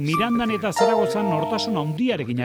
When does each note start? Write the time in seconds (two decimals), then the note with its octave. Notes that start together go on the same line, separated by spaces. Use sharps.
0.14 D6
0.76 A#4 E5 F5 A5 A#5